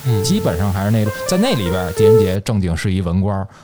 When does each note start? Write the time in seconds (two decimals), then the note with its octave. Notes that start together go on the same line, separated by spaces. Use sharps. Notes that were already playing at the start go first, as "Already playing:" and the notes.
Already playing: A4
1.06 C5
1.26 D5
1.45 C5
1.66 A#4
1.97 A4